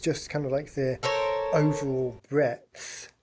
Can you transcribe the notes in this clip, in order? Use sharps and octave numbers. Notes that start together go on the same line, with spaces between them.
A4 A#4 C5 C#5